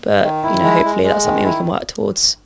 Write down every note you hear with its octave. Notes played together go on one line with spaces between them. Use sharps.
D#3
E4
G#3
G#3
G#3
D#3
E4